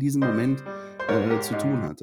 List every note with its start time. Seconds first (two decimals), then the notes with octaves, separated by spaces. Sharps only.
0.22 G3 C5 D#5
0.66 G3
0.99 C5
1.09 G#2 A#4 C#5
1.30 G4 A#4
1.52 G#2 D#4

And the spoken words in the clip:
diesem Moment äh, zu tun hat.